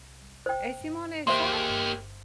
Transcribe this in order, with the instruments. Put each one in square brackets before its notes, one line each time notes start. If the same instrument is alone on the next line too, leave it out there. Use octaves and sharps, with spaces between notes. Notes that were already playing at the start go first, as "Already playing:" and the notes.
[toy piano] C5 G5
[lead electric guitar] A#3 G4 [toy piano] C5 E5 C6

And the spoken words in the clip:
E Simone e Sara?